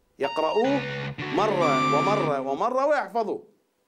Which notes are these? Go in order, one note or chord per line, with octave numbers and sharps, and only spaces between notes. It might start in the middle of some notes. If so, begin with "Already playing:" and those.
A#5
C#2 B4
D3 F#4
C4 D6